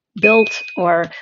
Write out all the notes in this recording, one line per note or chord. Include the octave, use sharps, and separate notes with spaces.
D#7